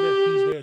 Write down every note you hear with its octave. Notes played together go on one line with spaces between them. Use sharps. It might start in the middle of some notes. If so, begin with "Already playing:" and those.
Already playing: G4